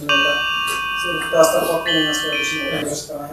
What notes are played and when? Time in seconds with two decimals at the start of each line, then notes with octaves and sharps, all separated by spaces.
0.09 C#6 D6 G6 D#7 F7 F#7
1.86 A6 B6 F#7 G7
2.33 D7 D#7